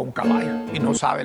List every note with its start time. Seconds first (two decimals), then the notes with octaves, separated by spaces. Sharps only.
0.23 A#3 D#4 A4 C#5 F5 F#5
0.67 E2 G#2 E3
0.79 D3 G#3 A#3